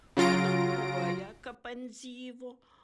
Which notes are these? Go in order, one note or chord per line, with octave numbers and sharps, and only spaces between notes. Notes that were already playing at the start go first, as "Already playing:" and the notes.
C#3 F#3 F4 A#6 D7